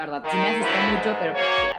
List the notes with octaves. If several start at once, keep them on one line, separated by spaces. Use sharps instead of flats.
D#3
D#2 D3 F3 F#3 E4 B4
G#2
F#2 A#3 C#5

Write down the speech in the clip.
verdad sí me asustó mucho, pero la